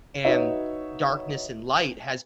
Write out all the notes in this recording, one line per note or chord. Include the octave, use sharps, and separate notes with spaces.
D#4 F#4 B4 C#5 E5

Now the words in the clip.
and darkness and light has